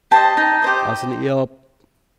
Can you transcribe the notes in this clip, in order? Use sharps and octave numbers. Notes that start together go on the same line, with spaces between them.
G4 C5 D#5 A5
D#4
G4 C5 D#5